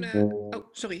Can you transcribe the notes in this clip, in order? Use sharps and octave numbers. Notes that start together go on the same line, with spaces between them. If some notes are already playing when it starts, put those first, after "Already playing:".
G#2